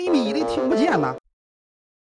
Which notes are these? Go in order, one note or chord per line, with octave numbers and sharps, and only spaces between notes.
F2
C#3
A#2
C3
A3
D#2